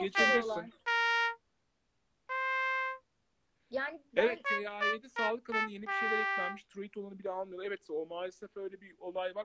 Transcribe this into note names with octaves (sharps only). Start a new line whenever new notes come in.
G4
A#4
C5
C#5
D5
A#4
A4
G4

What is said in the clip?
Geçebilirsin. soruyorlar. Yani ben Evet TA'de sağlık alanı yeni bir şeyler eklenmiş. Truit olanı bile almıyorlar. Evet o maalesef öyle bir olay var.